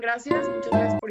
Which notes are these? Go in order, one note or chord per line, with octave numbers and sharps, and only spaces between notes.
F4 C#5
G#2 C5 E5 G#5 A5